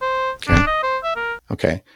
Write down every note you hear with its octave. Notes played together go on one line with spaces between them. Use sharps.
C5
D4
D#5
C5
E5
A#4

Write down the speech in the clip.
Okay. Okay.